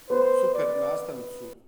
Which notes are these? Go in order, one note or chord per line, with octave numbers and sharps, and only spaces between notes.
B3 C5
D5